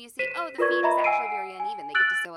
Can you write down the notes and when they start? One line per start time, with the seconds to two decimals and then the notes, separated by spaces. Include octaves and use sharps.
0.19 C5 B6 D#7 E7
0.58 F4 A#4 B4 D5 C#6 G#6
0.83 D#5 E5 A#5 B5
1.04 F#5 G#5 E6 C7 D7 D#7
1.60 G#5
1.95 E6 F#6 A6 D7 F#7